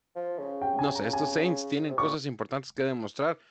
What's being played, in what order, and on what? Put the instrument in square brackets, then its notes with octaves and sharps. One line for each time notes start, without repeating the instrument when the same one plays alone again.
[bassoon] F3
C#3
[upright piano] G5
G#5
A#5
G#5
[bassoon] C3
[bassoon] A#2 [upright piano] C#6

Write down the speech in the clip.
no sé, estos Saints tienen cosas importantes que demostrar.